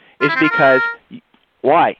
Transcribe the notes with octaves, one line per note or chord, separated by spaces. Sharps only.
F4
E4
C4
F4
A#4